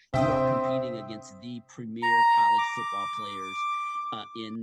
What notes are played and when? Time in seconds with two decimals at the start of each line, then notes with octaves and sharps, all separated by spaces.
0.14 C3 C4 D4 C5 E5 G5 D#6
2.02 A#5
2.58 D6